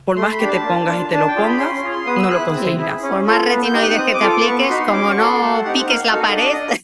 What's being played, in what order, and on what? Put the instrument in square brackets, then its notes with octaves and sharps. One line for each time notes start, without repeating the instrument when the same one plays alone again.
[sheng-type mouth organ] A3 C6
B5
D4 G4
A5
A#3
D4 F4
D4 A5
G5
F4 G#4
B5
C#4 C6
C6
F4 G#4
C6
B3 D#6
E6
E4 G#4 F#6
C4
E4 G#4
C#4
F4 A4
B3
G6
D#4 G4
F#6
C4 D#6
D6
F4 A4
D6
B3 C#6
C6
D#4 F#4 B5
C6
C#4 D6
C#6
F#4 A4
C6
A3 A5
F#5
C4 D#4 G4 F#5
F#5
A#3 F5
F5
D#4 F#4 A4
D#5
D4 D5
D#5